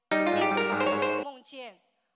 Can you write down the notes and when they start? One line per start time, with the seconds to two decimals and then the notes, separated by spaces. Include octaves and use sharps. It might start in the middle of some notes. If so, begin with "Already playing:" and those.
0.11 G3 D#4
0.26 F4
0.32 G#2
0.41 G4
0.51 G3
0.57 A#4
0.72 G#2
0.80 C5
0.87 C#5
0.92 G#2
1.02 C5